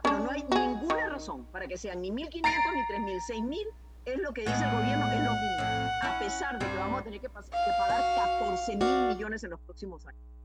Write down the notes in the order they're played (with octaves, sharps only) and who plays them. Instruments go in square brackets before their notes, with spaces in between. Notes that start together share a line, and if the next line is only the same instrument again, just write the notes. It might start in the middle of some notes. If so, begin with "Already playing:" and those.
[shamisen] C#4 D4
F#4 G#4
D#3
[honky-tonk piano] A#5 A6 C7 D7
[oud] A2 G#3 B3 [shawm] F#5
[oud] F2 A2
C#4 E4
G2 G3 C4
[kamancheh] F5
[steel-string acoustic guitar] F#4
F#4 D5 F5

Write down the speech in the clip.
Pero no hay ninguna razón para que sean ni 1.500 ni 3.000. 6.000 es lo que dice el gobierno, es lo mínimo, a pesar de que vamos a tener que, que pagar 14 mil millones en los próximos años.